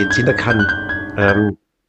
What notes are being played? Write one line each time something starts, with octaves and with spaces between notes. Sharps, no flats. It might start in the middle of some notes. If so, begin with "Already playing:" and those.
Already playing: G2 G6
G#6
G#6
G6
F#6
G6
G#6
G#6
G6